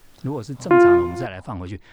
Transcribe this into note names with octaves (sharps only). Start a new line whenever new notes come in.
F4